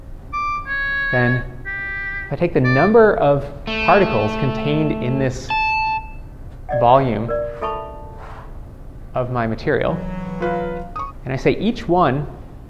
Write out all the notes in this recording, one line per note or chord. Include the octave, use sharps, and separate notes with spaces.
D6
C#5
G4
D5
A3
A5
D5 D#5 F#5
A#4 D5
F4 A4 E5 A5 B5 C#6
E3 F#3
F4 B4 F5
C#6 D#6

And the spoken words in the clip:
then if I take the number of particles contained in this volume of my material. And I say each one